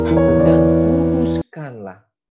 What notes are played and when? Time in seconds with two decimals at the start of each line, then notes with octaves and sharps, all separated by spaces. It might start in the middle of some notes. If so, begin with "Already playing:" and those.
Already playing: E2 A#4
0.11 E3
0.17 C#5
0.28 E2
0.40 D5
0.46 E3